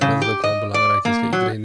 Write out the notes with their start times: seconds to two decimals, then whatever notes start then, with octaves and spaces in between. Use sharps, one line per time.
0.01 C#3
0.22 G4
0.44 D#5
0.74 D5
1.05 A#3
1.33 F#3